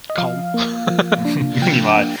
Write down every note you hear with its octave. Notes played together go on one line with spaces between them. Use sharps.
D#5
F3 F5
A#3
F3
D4
F3 G5
A#3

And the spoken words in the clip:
Kaum. Minimal.